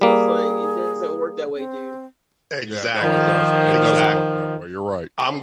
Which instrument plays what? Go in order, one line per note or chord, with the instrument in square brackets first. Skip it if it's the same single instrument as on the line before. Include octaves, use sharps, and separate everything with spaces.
[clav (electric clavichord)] G3 A#3 [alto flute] G#4
[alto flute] C4
[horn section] D#3 F3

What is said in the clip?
and it's like it doesn't work that way, dude. Exactly. Yeah, no, it doesn't. It doesn't work that way. You're right. I'm